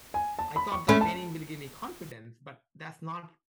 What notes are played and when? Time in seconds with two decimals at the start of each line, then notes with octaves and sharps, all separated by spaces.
0.14 G#5
0.39 A5
0.56 B5
0.72 C#6
0.88 A3 C#4 B5
1.01 A5